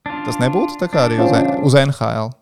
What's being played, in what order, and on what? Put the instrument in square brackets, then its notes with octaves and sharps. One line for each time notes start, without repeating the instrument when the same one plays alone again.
[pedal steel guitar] D4 F4
D4
[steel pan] C#4 F4 C5